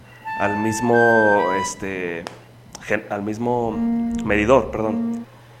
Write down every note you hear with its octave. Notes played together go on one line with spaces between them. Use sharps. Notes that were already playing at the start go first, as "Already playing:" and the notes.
A5
G6
B5
A#3
C#2
A#3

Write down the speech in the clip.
al mismo, este, al mismo medidor, perdón.